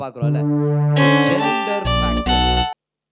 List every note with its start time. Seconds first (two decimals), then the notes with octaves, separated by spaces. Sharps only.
0.22 D3
0.96 C#4 C5
1.37 G4 A5
1.85 A#1 D5
2.26 B1 A4 F#5